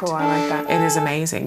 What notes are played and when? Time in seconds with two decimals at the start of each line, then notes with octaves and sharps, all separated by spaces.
0.18 D4 A4
0.67 A4 G#5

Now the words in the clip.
That's cool. I like that. It is amazing.